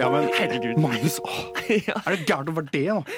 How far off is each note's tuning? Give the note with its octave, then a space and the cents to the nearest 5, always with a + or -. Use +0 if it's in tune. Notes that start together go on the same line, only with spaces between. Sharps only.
F#4 +0 A#4 +0 F5 +0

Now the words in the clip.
Ja, men, herregud. Magnus, å, er det gærent å være det nå?